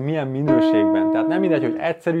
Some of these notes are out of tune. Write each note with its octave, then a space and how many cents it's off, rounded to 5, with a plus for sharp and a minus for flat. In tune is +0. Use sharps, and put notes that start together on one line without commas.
D#4 +45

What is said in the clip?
milyen minőségben. Tehát nem mindegy, hogy egyszerű